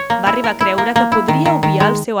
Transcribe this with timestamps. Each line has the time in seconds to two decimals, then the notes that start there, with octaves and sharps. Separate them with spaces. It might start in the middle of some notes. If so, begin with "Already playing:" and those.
Already playing: C#5
0.10 A#3
0.27 E4
0.44 A#4
0.61 E4
0.78 A#3
0.96 A#3
1.12 E4
1.28 D#3
1.46 D#3
1.63 D#3
1.80 G#3